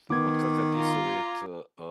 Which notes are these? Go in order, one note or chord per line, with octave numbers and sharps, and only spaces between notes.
D#3 B3 D6 G#6
F4 A#5